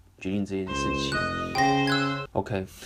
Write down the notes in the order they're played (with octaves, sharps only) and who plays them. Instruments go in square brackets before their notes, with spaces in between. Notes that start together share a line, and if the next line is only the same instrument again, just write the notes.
[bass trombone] C#2 [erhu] C5
[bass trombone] F1 [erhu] D#5 [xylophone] F#6
[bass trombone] C#3 [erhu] C5 [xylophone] G5 A#6
[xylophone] E6 F#6 G#6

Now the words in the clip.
决定这件事情。OK，